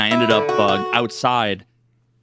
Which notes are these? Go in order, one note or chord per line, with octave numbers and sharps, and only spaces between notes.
E4
D3
F#4
F#4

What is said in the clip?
i ended up uh, outside